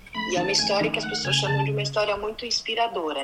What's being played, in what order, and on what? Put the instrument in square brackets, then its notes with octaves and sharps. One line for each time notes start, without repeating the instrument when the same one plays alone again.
[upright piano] A3 [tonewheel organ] B5
[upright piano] D#3 [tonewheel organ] A5
[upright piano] A3 [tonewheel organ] G#5
[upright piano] D#3
[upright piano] A3 [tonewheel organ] F#5
[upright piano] C#3 [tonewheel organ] G#5
[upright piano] C#3 [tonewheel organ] A5